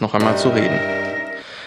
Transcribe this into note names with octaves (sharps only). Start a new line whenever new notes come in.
G2 C#4 D#4 E4 G4 A#4 D5 E5
A#6